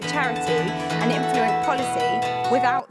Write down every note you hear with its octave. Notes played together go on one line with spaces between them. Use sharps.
E2 D3 B3 B5
A5
F#5
A5
E2 D3 B3 B5
D5
E4
D5
E2 E3 A3 B4
E4
F#4
A4
E2 E3 A3 B4
E5
F#5
B2 B3
B5
B2 B3 A5
F#4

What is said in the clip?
a charity and influence policy without